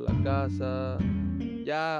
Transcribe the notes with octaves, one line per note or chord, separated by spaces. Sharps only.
F#2 C4 D4
E2 G3 C#4
A#3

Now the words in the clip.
la casa, ya